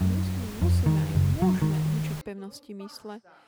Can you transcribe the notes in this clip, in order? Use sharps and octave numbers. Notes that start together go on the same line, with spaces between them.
F#2
F2
D#3
F#1
F#3
D#3